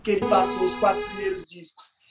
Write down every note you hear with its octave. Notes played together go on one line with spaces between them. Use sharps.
B3 G#4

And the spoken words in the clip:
que ele passou os quatro primeiros discos.